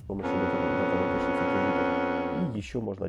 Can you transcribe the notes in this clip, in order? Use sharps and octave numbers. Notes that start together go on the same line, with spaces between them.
F2 B3 C#4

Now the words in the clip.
помощью data, data annotations атрибутов, и еще можно